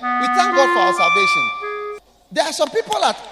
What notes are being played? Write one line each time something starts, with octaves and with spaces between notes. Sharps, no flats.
B3
F4
D6
G#4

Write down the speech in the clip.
We thank God for our salvation. There are some people at